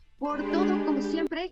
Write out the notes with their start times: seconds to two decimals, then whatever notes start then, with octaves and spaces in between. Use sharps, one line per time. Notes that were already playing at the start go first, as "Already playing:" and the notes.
0.25 C5
0.29 G#3 D4 G4 B4
0.41 C5
0.52 B4
0.62 G#4
0.75 B4
1.04 G4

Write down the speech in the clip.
por todo como siempre.